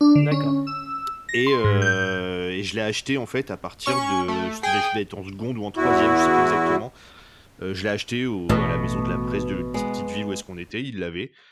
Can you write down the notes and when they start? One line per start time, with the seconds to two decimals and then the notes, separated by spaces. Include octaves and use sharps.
0.01 D4
0.15 D3
0.32 C#4
0.67 E6
1.29 A#6
1.47 C6
1.64 G#2
1.82 G6
3.86 C#4 C#6
4.28 A3
4.63 G#4 G5
5.77 E2 E4 F#4
8.49 A1 B2 A3
9.74 G#3 B3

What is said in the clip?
D'accord. Et, et je l'ai acheté en fait à partir de. Je devais, je devais être en seconde ou en troisième, je sais plus exactement. Euh, je l'ai acheté au- à la maison de la presse de petite, petite ville où est-ce qu'on était, il l'avait.